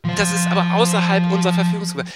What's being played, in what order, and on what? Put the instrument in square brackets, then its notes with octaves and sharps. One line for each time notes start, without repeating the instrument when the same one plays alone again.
[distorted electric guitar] F3 C5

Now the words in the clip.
das ist aber außerhalb unserer Verfügungsgewalt.